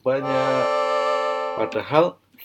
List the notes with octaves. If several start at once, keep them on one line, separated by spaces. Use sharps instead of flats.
C4 A4 D5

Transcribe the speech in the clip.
banyak. Padahal